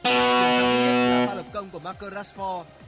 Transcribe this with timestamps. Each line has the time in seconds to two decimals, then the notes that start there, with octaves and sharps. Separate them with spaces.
0.05 B2 B3